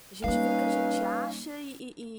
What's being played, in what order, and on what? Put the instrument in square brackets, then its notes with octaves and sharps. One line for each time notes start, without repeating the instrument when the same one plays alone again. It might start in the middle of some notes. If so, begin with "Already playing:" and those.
[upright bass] G3 A#3 [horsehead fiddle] C#4 D#4 [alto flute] B4 [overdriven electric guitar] F5